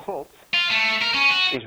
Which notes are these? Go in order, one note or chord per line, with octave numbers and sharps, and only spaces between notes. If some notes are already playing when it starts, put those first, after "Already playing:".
F4
A3
A#4
C#4
F#4